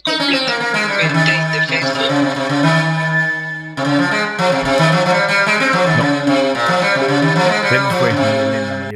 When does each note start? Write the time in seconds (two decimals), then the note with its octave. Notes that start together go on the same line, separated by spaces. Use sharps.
0.07 D#4
0.20 C#4
0.33 C4
0.47 A#3
0.60 A#3
0.74 G#3
0.88 G3
1.01 D#3
1.09 C#3
1.14 D#3
1.68 C3
1.81 C3
1.95 C3
2.09 C#3
2.22 C3
2.36 C3
2.49 C#3
2.63 D#3
3.77 C3
3.85 C#3
3.99 F3
4.11 G#3
4.39 F3
4.52 C3
4.65 C3
4.79 D#3
4.92 F3
5.06 F3
5.10 G3
5.29 G3
5.46 G#3
5.60 C4
5.73 F3
5.86 D#3
6.01 C#3
6.27 C3
6.55 A#2
6.68 F3
6.82 G3
6.95 C3
7.08 C#3
7.22 D#3
7.36 F3
7.44 A#3
7.49 G#3
7.63 G3
7.90 F3
8.10 C#3
8.16 C3